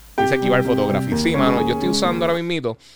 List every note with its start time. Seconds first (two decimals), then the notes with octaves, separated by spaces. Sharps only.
0.18 C2 G4 G5
0.42 C3 G3
0.64 C2
0.88 C3 G3
1.11 D#2
1.34 C#3 G#3 C#4 C#5
1.46 G#4 G#5
1.57 D#2 G#4 G#5
1.81 C#3 G#3
2.05 D#2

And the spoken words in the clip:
Dice Kibar Photography. Sí, mano, yo estoy usando ahora mismo.